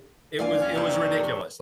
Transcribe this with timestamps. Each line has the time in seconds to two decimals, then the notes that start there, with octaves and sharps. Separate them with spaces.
0.39 F2 A#3 D4 D5 F5 G#5
0.61 C#4
0.75 C3 D4 D#4
0.94 C#6
1.24 C#5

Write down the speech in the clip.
It was it was ridiculous.